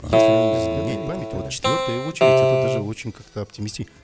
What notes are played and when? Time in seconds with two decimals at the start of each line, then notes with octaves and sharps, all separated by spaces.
0.13 A2
1.65 C4
2.21 C3